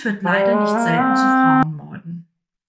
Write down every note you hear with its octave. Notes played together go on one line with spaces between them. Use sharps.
F3
G3
G#3
A#3
C4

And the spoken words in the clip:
führt leider nicht selten zu Frauenmorden.